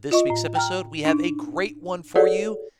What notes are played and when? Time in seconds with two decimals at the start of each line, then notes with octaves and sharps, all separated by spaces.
0.11 F4 D#5 C#6
0.30 A2
0.55 G5 A#5 F6
1.05 D4 D#4
2.16 F#4 G#4 A4 C#5 D5 F#5